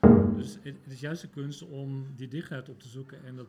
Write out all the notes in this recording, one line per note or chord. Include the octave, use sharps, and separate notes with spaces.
E2 G2 B2 G#3 A#3 D#4